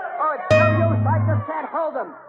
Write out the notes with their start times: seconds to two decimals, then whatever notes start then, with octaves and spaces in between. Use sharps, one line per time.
0.50 G#2 A3 B3 D#5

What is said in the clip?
Oh, it's no use. I just can't hold them.